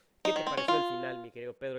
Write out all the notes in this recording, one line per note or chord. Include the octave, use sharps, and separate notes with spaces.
D#4
D#3
C4
C#4
F4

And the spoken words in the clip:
¿qué te pareció el final, mi querido Pedro?